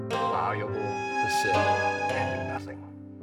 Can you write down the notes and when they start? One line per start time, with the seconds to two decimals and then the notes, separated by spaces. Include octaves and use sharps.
0.10 A#3 C4
0.78 G#5
1.54 G#3 B3 D4
2.09 C3